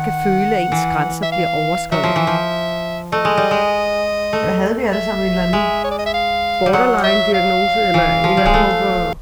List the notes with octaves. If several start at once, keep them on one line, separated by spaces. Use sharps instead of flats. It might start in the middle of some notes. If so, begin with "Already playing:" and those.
Already playing: D#3 F#5
E3
E5
F5
F#3 E5
F3
E3
F3
A3 D#5
G#3
G3
G#3
A3
E5
G#3
C#5
D5
D#5
E5
F5
G3
F#3 F#5
E5
F5
E3
F3
G3
G#3
A3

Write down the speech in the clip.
kan føle, at ens grænser bliver overskrevet. Hvad havde vi alle sammen en eller anden borderline-diagnose, eller en eller anden form for